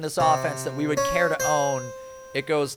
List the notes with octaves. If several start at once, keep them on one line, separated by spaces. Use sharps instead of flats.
C3
C#4
C5